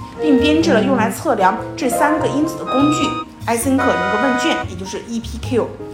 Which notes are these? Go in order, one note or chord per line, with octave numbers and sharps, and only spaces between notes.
A#4
G3
E4 A4 B4 A#5
F4 A4 C5 D5 D#5 F5 G5
B2 D#3 E3 D#6
B4 D#5 F#5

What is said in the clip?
并编制了用来测量这三个因子的工具 艾森克人格问卷也就是 epq